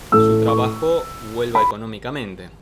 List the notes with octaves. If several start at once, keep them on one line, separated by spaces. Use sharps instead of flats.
A1 A2 A3 E6
C#6
B5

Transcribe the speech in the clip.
su trabajo vuelva económicamente.